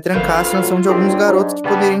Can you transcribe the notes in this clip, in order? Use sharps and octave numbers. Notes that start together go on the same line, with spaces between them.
G#1 D2 D#3 F4 B4 E5 F5 G6
F#3 A4
D#2 A#2 C4 D4 G4 G#4
G#2 F#3 D#4
C#3 G3 B3 A5